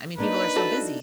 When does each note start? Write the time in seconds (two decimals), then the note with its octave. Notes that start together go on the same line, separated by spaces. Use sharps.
0.18 A#3 D4 D#4 B4
0.56 E4 F#4 A4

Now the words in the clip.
I mean, people are so busy.